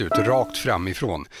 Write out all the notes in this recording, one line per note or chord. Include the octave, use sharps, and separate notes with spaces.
D4 E5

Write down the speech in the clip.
ut rakt framifrån